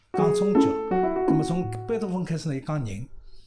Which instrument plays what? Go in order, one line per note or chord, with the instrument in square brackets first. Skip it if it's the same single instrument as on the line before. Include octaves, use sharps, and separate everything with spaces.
[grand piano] F#4
[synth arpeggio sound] F#3 [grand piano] G#4
[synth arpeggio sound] A3 C#4 E4 [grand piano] A4
[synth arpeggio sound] F#3 [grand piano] F#4
[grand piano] E4
F#4
[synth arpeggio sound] A3 C#4 E4
A2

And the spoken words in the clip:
讲宗教，葛么从贝多芬开始呢，伊讲人，